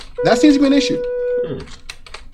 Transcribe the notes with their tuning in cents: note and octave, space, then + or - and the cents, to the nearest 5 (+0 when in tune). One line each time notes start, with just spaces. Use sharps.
B4 -10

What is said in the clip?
That seems to be an issue. Hmm.